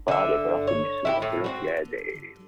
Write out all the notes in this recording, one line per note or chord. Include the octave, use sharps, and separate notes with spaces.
D3 E5
C#5
E4 F#4 G4
A2
C4 C#4 F#4